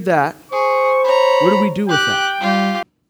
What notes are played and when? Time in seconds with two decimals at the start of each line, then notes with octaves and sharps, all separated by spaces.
0.52 G#4 C5 C#6
1.04 C#5 A#5 B5
1.88 G4 G5 F#6
2.40 G3 F4 G4